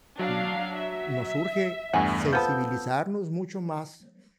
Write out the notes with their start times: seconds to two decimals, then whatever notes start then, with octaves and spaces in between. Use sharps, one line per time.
0.19 F#3 D4 F5
0.76 E5
1.93 E2 G2 A3 F#5 G#5
2.33 F3 B3 A4 G6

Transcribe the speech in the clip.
mm, nos surge sensibilizarnos mucho más